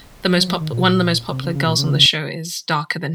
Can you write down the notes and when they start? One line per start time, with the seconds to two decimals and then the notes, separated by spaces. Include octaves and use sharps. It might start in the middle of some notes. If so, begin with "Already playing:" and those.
0.36 F#3
0.48 F3
0.60 D#3
0.72 A#2
0.79 C3
0.84 A#2
1.31 C3
1.43 C#3
1.55 C#3
1.66 A#2
1.78 C#3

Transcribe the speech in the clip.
the most pop one of the most popular girls on the show is darker than